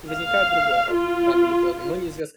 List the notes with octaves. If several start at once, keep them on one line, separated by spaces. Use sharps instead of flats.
F5
F4